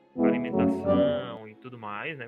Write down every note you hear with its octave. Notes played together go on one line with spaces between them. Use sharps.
E2 C3 E3 G#3 B3
F#2 C#3 F#3 A3
F#2 D3 G3 B3 D5